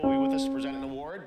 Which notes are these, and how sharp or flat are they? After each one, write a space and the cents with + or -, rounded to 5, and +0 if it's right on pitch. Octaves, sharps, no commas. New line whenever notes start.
C#4 -40